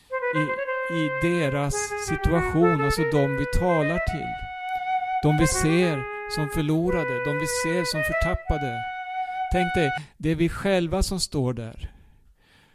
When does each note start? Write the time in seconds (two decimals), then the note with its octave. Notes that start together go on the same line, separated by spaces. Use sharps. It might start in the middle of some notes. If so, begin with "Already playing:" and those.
0.11 C5
0.21 B4
0.34 C5
0.47 C5
0.57 C#5
0.66 C5
1.71 G#4
1.89 G#4
2.06 G4
2.21 G4
2.34 F#4
2.61 A4
2.78 A4
2.96 A#4
3.14 B4
3.67 C5
3.80 D#5
3.94 E5
4.07 F#5
4.20 F#5
5.23 G5
5.27 F#5
5.40 C5
5.53 F#4
5.67 G4
5.80 G#4
6.86 B4
7.93 D#5
8.11 E5
8.46 F#5
9.53 F#5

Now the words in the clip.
i, i deras situation, alltså de vi talar till. De vi ser som förlorade, de vi ser som förtappade. Tänk dig, det är vi själva som står där.